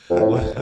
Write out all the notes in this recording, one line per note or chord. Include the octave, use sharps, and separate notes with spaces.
F2
A2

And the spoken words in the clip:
我